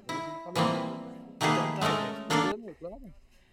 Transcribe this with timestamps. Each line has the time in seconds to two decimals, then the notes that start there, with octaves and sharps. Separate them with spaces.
0.09 E4
0.55 E3 F3 G3 A#3 C4
1.41 D#3 A3 A#3 G4 G#4 B4
1.81 G#3 A3 C#4 A4 A#4
2.30 A#3 D4 A4 A#4 D5 F5